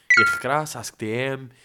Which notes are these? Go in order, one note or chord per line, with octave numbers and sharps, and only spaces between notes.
F6 B6 C#7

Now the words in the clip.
IRCRAS, ASCTM,